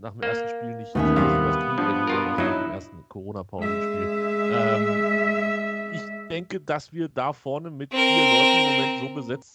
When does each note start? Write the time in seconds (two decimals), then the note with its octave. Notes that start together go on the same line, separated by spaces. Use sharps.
0.23 A#3
0.95 D#2 A3 B3 C#4 E5
1.16 C3 G3 E5 F5
1.78 F3 D4
2.07 B2 F4 A#4
2.38 F#3 D#4 E4
3.59 G#3 E5
7.92 C4 A#4